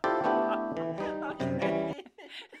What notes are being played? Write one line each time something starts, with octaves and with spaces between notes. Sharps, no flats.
E4 F4 G4 A4 C5 D5
A3 B3 D4 E4 G4
E3
G3 D#4
F#2 C3 G3
E3 G3 C#4